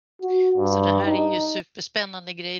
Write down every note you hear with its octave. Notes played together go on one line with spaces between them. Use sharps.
F#4
G2
D#4